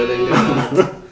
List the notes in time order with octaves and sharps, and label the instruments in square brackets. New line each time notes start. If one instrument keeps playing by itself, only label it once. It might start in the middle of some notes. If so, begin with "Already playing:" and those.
Already playing: [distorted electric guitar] F#3
[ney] F#4
A3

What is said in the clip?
jeden granát.